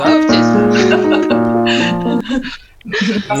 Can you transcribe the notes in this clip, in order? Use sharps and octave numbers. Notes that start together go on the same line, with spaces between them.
D#4
A#2
G#3
F#4
D#4
A#2
F4
F3
A#3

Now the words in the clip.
Готовьтесь. На ну.